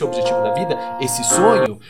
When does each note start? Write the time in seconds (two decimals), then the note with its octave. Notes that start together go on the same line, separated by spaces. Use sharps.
0.02 F3
0.25 A#3
1.30 C3 D#3 A3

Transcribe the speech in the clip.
é o objetivo da vida, esse sonho,